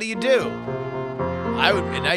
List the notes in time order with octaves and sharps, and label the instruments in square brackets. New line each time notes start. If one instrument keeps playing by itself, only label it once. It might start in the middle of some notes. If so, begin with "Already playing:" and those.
[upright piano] A#3 [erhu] F4
[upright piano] A#1
[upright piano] C3 [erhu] F4
[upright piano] C3
[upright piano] F2 [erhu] F4
[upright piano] A#3
[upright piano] F2 [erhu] G4